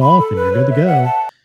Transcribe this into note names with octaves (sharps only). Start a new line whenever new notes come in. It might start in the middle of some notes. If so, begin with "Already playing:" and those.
B5
A4
B4
C#5
E5
F#5
A5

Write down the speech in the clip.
off and you're good to go